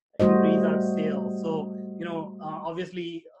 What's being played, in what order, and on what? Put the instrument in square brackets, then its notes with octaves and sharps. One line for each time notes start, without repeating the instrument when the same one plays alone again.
[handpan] G3 A3 F#4 C5 D#5